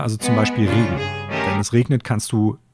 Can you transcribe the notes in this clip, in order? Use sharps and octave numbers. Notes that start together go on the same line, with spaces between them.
G#3 B3
A2 C#3 D4 F4
G2 G#4
D#3 A3 C#4 G4 G#4 A#4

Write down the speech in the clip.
Also zum Beispiel Regen. Wenn es regnet, kannst du